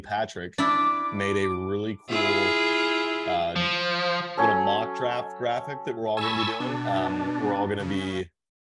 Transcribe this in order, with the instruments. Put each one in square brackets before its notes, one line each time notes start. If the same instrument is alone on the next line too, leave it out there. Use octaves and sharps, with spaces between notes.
[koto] D4 E4 [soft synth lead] D6
[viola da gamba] E4 F4 G#4
[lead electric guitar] F3
[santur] F#3 C#4 A4
[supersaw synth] G#5 B5 [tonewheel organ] A5 C#6 E6
[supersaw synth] B2 [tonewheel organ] D4
[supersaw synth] C#3